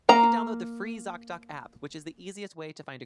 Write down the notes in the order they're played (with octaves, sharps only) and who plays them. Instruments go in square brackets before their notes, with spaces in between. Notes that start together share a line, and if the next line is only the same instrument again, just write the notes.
[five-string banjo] A#3 A#5